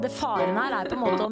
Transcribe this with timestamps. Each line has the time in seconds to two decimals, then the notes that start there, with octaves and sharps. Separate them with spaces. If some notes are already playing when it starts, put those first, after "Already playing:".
Already playing: A2 G3 C#4
0.36 F#3 C#4 E4 G4
1.05 F#3 C#4 G4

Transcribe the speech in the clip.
det faren her er på en måte å